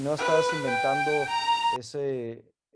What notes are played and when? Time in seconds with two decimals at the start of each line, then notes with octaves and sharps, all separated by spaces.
0.18 B4
0.67 G5
1.29 A#5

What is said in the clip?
no estás inventando ese,